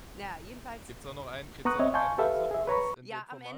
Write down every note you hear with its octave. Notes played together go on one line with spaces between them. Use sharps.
B3 A#5 C#6 D#6 F#6
C4 C#5 D#5 E5
F5 G#5 A5 C6 C#6 G6
G4 A4 B4 E5 F5
G#4 E5
B4 C#5 A#5 B5 C#6